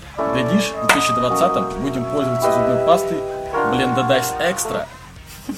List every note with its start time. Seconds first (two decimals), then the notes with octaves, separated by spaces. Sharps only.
0.18 A3 C#4 E4 D5
0.75 D#5
1.30 F#3 A#3 C#4 F#4
1.86 E5
2.42 E4 G4 B4 D#5
3.53 D4 F4 A#4 C#5 F#5
4.65 A3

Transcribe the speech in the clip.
Глядишь, в 2020 будем пользоваться зубной пастой Blenda Dice Extra.